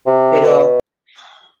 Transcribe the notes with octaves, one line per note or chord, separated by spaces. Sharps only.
C3
B2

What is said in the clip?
Pero